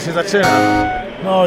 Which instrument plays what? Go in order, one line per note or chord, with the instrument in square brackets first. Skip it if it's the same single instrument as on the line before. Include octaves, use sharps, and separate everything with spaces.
[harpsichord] G#2 C4 D#4 [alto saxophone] F#5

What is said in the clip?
się zaczyna. No